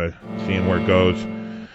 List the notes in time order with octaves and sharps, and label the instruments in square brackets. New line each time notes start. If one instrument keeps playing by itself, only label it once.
[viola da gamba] A2 F3 G3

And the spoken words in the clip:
of seeing where it goes.